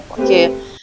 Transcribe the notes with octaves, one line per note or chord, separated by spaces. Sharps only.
A3 C4 G4 B4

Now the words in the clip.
Porque